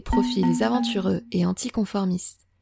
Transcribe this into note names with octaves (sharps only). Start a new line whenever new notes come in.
B3
B3
A#3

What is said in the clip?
profils aventureux et anticonformistes,